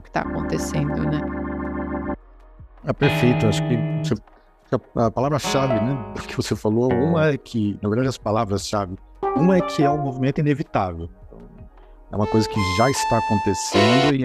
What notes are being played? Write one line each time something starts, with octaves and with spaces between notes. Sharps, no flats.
D2 G3 C4 D4 F4
D#3 E3 D4 E4 G#4
F#3 G#3
E5
F#2
G4
C#4
D5
F4
A4
C6
A5
F4 F#4 A4 B4 E5